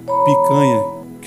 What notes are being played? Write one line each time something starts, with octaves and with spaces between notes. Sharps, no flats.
C#5 A#5 B5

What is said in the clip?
picanha que